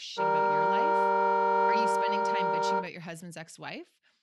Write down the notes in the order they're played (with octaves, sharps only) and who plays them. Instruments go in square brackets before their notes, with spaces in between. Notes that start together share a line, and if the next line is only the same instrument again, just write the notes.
[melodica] G3 A#4